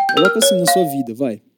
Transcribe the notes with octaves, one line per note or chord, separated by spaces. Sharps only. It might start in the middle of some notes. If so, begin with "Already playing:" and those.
Already playing: G5
G6
A#4 E6
F6
C#5
F5